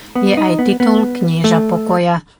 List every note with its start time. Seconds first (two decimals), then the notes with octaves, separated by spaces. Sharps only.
0.15 B3
0.37 D#4
0.59 B3
0.80 B3
1.44 A3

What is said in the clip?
je aj titul Knieža pokoja.